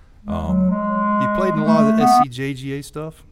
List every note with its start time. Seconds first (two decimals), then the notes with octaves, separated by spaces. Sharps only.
0.24 G#3
0.47 F#3
0.70 G#3
1.56 G#3
1.65 A3
2.00 B3